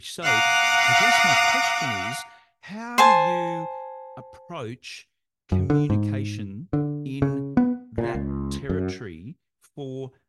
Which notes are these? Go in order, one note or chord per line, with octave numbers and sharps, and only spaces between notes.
F5 F#5 A#5 D6 D#6
C5 G#5 A5
F#2
D3
G#2
D3
C#3
B3
A#2
C#2
F#2